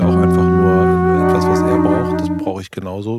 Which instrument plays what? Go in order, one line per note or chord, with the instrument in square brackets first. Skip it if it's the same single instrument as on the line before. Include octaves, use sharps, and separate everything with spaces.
[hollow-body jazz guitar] F2 [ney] F#4
[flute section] D4 D#4